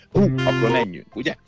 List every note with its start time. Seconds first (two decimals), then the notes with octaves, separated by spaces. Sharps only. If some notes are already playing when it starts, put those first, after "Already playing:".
0.16 C3
0.38 F4
0.66 F#4 A#4